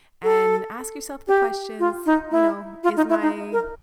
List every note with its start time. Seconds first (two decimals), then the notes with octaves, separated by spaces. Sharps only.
0.24 A4
1.28 G4
1.79 F4
2.06 D#4
2.31 E4
2.84 F4
2.97 D#4
3.09 E4
3.22 D#4
3.53 A#4